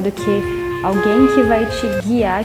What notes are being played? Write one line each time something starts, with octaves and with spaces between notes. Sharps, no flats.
F4
G#4
C5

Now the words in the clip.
do que alguém que vai te guiar,